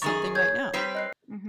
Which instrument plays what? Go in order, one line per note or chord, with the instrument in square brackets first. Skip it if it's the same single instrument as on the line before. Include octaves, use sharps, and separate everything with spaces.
[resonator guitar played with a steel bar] F#2 D#3 G#4 [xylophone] C#6 A6
[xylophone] C#5 G6 G#6
[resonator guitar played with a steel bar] G3 C4 B4 [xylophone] C7
[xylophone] D#5 F#6 C7